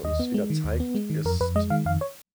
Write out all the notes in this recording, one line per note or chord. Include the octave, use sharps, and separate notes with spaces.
D#2 D#5
B3
G#3
D#3
D#2
B3
G#3
D#3
F2 A#4
F2 B4
G#3 D#5
D#3 F5
F2 F5
C#5